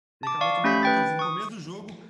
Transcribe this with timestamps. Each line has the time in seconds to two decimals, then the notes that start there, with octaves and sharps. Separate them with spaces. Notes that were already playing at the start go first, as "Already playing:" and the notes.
0.23 A5 D6
0.41 D5 F5 C#6
0.64 A3 C#4 G4 B5 G6 B6
0.83 B4 G5 A6
1.19 C#6 D#6